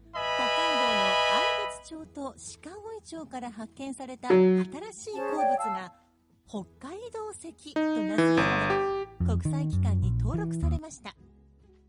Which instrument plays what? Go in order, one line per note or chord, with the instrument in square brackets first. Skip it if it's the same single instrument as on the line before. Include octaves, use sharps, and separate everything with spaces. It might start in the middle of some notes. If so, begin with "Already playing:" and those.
[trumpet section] B4 D#5 E5 G#5 B5
[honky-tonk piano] F#3
[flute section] C#4 G#4 C5 A5
C#5 D5 G5
F5 A5 E6
[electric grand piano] D#4
E3
G1
G4
[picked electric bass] F2
D#3
F#2
A#1
E3
D#2